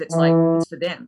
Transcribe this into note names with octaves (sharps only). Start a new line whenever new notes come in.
E3